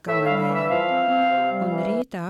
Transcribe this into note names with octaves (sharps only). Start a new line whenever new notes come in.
A2 E5
G3 F5
E3 E5
F3 F5
C4
C4
C3
G3
E3